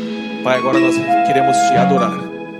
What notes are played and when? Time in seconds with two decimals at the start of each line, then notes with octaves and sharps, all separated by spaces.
0.55 C#6
0.73 E4 A#6 E7
1.08 F5
1.75 C#3 F#3
1.97 D6